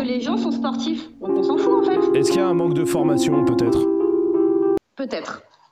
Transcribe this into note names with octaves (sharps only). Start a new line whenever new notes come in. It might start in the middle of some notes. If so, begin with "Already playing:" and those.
Already playing: A#3 C#4
A#3 C#4
G4
C#4 F4
G#4
E4 G4
F4 G#4
C#4 F4
C4 E4
C#4 F4
E4 G4
F4 G#4
E4 G4
G4